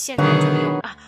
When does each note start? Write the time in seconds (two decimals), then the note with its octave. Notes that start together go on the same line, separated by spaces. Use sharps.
0.18 B2 D3 D#3 F#3 D4 G#4 B4 F#5